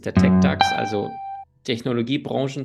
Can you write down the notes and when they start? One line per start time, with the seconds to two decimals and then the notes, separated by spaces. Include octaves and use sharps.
0.17 F#2
0.61 G5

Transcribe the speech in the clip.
der Tech-DAX, also Technologiebranchen